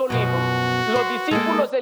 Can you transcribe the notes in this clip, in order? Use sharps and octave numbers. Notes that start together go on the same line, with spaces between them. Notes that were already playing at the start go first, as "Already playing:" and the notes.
F#2 B2 F3 F#4
C5
G#3 A#3 A4